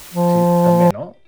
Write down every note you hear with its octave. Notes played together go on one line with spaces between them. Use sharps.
F3